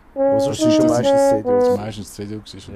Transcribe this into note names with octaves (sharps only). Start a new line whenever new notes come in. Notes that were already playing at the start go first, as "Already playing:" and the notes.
C#4
D#4
C#4
B3